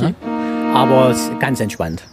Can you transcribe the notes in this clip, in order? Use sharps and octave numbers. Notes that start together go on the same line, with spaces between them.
A#3 D#4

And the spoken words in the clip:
Ne? Aber ganz entspannt.